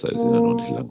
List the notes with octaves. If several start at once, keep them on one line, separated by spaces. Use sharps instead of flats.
A#3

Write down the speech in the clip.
sei sie dann noch nicht lang